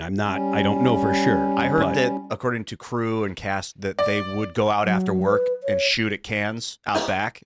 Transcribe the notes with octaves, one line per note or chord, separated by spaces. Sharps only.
G3 C#4
D5
F#3
B4
C#5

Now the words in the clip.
I'm not. I don't know for sure. I heard but that according to crew and cast that they would go out after work and shoot at cans out back.